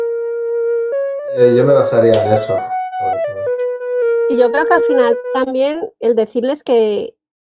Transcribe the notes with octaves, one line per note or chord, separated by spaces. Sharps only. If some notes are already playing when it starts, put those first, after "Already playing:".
Already playing: A#4
C#5
D5
C#5
B4
A#4
C#5
E5
F#5
E5
E5
F#5
F#5
F#5
E5
D5
D5
B4
B4
B4
A#4
B4
C#5
B4
B4